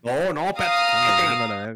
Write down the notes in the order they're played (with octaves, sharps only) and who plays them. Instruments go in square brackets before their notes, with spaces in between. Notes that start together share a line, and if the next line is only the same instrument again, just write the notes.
[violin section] F5 A#5 D#6